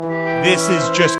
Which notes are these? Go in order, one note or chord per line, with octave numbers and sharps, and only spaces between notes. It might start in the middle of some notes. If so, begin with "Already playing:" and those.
Already playing: E3
G4
G5
C#4
E5
C5
E4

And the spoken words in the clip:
This is just